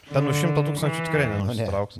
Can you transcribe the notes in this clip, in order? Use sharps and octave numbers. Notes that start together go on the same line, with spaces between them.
D3
E3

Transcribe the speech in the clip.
Ten už šimtą tūkstančių tikrai nenusitrauks.